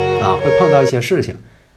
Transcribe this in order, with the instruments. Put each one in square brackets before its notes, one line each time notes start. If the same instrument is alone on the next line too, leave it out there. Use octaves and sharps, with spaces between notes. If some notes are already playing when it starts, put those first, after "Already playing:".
Already playing: [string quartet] F#2 C#3 F#3 F#4 A#4
A#4 C#5